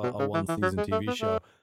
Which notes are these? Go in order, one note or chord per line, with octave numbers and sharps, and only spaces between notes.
B2
C#3
E3
E3
F#3
G#3
A3
B3
A3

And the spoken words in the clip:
a one season TV show,